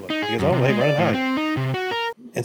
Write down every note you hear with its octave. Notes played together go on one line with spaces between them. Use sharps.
D#4
G#4
F#2
C3
G#3
D5
A2
C4
D#4
C3
F#4
A#4